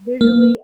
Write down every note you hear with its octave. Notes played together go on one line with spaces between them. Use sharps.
A#3